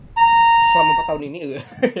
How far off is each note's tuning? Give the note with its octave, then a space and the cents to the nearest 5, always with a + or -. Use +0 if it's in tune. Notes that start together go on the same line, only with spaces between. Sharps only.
A#5 -10